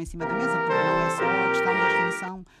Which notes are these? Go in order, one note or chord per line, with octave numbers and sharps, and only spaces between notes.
C3 E3 A#3 G4 A#4
C3 E3 G3 C4 A4 C5
A#2 F3 C4 G4 A#4
G2 F3 A3 G4 A#4